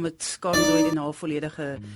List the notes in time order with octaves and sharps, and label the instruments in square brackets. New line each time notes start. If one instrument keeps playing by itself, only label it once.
[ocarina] D#4 [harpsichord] D5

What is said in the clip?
met Skarnzoid en haar volledige